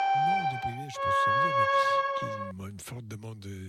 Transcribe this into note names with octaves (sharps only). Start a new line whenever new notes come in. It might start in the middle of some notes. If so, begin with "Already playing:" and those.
Already playing: G5
C#5